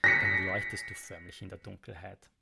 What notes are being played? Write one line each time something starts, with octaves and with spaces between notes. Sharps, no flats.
A#6 B6 C#7